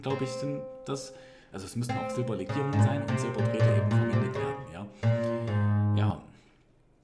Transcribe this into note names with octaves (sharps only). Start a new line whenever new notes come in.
C4
C4
C#3
G#2
A#2
C3
A#2
A#2
G#2
A#2
C3
C#3
A#2
G#2